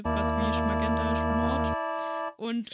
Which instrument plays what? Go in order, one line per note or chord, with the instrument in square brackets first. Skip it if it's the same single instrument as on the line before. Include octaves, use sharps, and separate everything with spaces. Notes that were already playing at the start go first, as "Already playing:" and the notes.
[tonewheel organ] D#2 A#3 [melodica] E4 D5 A5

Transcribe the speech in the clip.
was wie Schmagenta Sport und